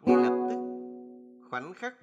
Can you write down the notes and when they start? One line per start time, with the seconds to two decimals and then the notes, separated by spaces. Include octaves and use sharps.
0.07 B3 C#4 F#4 G#4